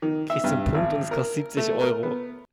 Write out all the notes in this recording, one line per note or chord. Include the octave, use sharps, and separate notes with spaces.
D#3
E5
G2
G#1
A#4
A3
A#4
B3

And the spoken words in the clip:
kriegst du einen Punkt und es kostet 70 Euro.